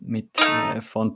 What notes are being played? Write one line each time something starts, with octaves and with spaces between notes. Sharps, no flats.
A3 A#3 D#4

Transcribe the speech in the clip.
mit äh, von